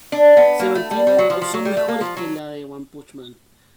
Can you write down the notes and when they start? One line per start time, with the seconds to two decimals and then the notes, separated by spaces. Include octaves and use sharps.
0.12 D4
0.37 B3
0.60 A#3
0.75 A3
0.91 G3
1.07 G3
1.18 F#3
1.30 F3
1.41 F3
1.54 F#3
1.65 G3
1.77 A3
1.88 A#3
2.01 F3
2.17 F#3